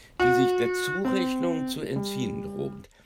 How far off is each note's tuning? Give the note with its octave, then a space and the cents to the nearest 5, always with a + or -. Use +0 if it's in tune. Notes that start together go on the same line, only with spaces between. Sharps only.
F#4 -30
C4 -20
G3 +30